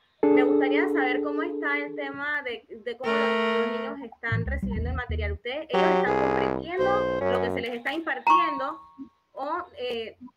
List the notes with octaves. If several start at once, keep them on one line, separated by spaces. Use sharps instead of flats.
D4 G#4 A4
A3 A#4
A2 E3
C#2
B1 G3
A1 D#2 A2
D#2
F#3 G4
C2 G#4
B1 C5
F#2 C#4
A#5 C#6